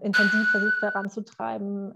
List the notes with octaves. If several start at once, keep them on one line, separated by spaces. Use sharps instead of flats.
F#6